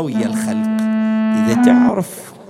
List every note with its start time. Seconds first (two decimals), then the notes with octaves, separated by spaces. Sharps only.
0.13 A3
0.21 A#3
0.28 A3
1.53 A#3
1.57 B3